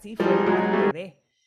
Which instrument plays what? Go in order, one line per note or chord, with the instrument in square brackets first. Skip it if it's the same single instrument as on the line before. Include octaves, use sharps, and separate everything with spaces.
[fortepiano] F3 G3 [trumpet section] B3 D#4 G#4
[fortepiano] F#3 G#3
G3 A3